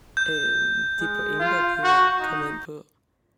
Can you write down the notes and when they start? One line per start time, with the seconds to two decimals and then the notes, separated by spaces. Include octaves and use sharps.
0.17 G6
1.00 G#3
1.39 F4
1.83 F#4
2.20 D#4